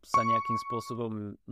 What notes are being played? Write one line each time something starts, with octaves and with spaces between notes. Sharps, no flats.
C#6